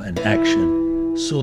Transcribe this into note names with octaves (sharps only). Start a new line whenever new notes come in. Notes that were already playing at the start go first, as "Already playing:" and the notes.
E3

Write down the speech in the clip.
and action so